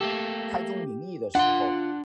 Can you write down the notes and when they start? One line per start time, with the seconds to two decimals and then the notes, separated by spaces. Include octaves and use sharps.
0.01 A3 A#3 G4 A4
1.35 D4 F4 F#5 C6